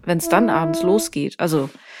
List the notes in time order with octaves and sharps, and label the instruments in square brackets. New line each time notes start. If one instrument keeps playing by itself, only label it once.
[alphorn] E4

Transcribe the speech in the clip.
wenn es dann abends losgeht, also